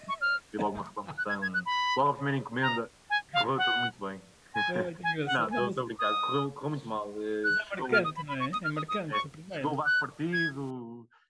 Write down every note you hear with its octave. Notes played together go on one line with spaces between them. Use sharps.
C#6
F6
F#6
G#6
G#6
F#6
B5
A#5
G#5
F5
F#5
G#5
G#5
F#5
G#5
D#6
F#6
F6
D#6
B5
B5
C#6
D#6
F6
D#6
D#6
C#6
F#6
G#6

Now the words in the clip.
foi logo uma reclamação. Logo a primeira encomenda, correu tudo muito bem. É, que engraçado. Não, estou a brincar, correu, correu muito mal. Eh, mas é marcante, não é? É marcante é, a primeira. Chegou o vaso partido,